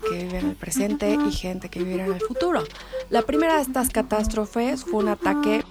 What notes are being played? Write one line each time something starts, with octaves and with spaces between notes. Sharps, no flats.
A4
D4
C4
D4
D4
F4
F4
G4
A4
C5
A4
C5
A4
A4
G4
C4
C4
C4
A3
C4
F4
G4
F4
F4
D4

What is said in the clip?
que vive en el presente y gente que vivirá en el futuro. La primera de estas catástrofes fue un ataque